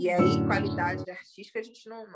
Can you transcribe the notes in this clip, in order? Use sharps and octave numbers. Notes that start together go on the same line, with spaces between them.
F#2 A2 D3 E6 C#7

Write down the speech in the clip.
e aí, qualidade artística, a gente não.